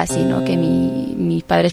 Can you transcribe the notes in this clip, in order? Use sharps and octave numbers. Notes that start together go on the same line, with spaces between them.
C3